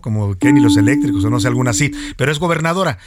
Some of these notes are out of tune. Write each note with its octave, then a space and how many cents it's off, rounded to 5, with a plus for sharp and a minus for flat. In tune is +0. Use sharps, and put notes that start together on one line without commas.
D4 -15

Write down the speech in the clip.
Como Kenny los Eléctricos o no sé, alguna así. Pero es gobernadora.